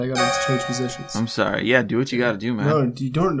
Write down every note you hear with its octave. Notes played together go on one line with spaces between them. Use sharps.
C#5 D#5 F#5 G5